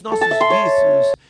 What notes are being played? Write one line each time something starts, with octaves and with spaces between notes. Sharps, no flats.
A4
A5
E5
C6
C#5